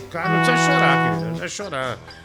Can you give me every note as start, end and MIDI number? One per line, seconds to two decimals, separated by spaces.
0.24 1.37 52
0.24 1.16 66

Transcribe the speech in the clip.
Cara, não precisa chorar, querido. Não precisa chorar.